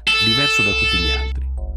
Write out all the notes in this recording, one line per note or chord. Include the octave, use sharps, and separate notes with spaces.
A4